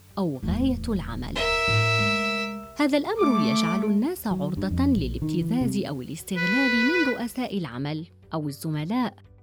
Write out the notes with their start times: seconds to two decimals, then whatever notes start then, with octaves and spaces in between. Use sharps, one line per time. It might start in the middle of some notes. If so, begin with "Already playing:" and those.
0.43 D1 E2
1.36 A#4 E5
1.68 A2
1.99 G#3
3.18 A3 D6
4.31 F#3
4.57 G2
4.71 F2
4.96 A#1
5.22 D#3
5.41 E3
5.61 C3
6.36 B4